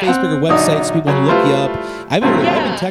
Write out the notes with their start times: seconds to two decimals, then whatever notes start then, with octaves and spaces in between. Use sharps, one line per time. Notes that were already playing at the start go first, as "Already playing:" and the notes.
0.07 C4 F#5
0.49 A#1 D3 F#3 D4 D#4 D#6
1.07 C#3 F#3
1.28 G3 A3 E4 F4 B4 C5
2.21 G2 A#2 F#3 A3 C4